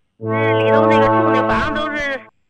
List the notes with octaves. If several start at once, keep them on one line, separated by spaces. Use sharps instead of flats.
A2 A3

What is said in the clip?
那里头那个住那房都是